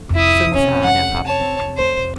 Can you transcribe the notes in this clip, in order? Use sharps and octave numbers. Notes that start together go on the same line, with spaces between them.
E4 D#6
C#4
F#5
C#5 A5
C5